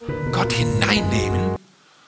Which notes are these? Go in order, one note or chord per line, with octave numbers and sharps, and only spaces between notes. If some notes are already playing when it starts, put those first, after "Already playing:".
Already playing: A#3
D3 B4
B2 A#3
A#2 F4
A#2 A#3
G#2
B4
F#2 G#3
G#2 F#4
F#2
A#4